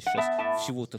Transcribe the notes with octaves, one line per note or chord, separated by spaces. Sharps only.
F#5
B3 E5 A5
A2 E5 A5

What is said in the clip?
сейчас всего-то